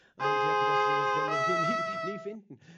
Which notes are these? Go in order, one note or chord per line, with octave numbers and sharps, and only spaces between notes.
G#4 C5
E5